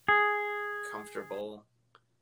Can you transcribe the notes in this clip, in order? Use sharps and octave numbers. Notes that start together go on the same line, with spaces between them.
G#4